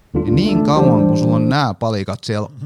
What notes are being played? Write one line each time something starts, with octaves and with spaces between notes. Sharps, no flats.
D2 D3 G3 D4 F4
D3 A3 D4 A4
E3 G3 D4 G4 C5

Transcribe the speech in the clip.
Niin niin kauan kun sulla on nämä palikat siellä mm-hmm.